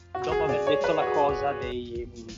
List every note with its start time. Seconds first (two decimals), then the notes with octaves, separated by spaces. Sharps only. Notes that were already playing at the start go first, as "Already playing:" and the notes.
0.15 F#4
0.32 G#4
0.49 D5
0.67 C#5
0.84 B4
1.02 F#4
1.07 G#4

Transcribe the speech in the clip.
dopo aver detto la cosa dei,